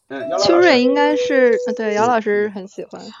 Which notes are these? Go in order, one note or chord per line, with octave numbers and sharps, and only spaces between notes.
E5
D5
C5
B4
A4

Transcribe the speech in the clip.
嗯，姚老师秋瑞应该是呃对姚老师很喜欢。